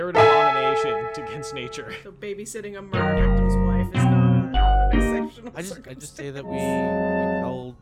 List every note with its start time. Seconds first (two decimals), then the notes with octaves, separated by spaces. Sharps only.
0.15 A4 E5 G#5
2.94 F#2 D#3 F3 A#4
3.17 F1
3.95 F2 B2 F#3 C4
4.54 G1 F#5
4.93 A#3 D#4 G4
6.44 F2 F#3 G#3 F4 A5